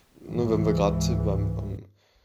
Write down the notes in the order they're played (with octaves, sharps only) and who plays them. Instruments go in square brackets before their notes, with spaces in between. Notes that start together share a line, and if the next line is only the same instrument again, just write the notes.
[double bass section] C#2 G#2 E3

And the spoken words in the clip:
ne, wenn wir gerade beim, beim